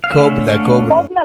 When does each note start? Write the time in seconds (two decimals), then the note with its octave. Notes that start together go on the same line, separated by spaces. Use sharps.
0.04 F5
0.12 D3 A3 C#4 E5
0.48 D3 A3 C#4 F5